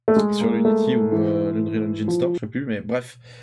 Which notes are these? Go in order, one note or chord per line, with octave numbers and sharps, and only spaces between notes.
A3
G#3
A#3
A3
E3
F3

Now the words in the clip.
sur l'Unity ou l'Unreal Engine Store, je sais plus, mais bref,